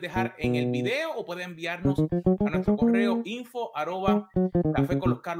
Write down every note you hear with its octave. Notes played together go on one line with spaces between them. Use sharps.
A#2
B2
C#3
D#3
F3
F#3
G#3
F#3
G#3
A#3
G#3
F#3
F3
D#3
C#3
C#3
B2